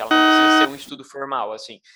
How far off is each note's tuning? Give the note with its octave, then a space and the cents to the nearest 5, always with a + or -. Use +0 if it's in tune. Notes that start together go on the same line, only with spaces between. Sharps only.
D#4 +15 F#5 +30